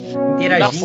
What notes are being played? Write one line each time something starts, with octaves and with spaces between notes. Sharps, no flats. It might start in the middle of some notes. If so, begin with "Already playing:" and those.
Already playing: B2 F#3 B3
C#4